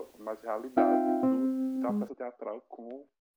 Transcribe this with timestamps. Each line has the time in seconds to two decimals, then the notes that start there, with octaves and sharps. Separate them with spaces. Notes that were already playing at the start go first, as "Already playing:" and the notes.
0.77 C4 D#4 F4 E5 F5 G5
1.23 C4
1.89 G#3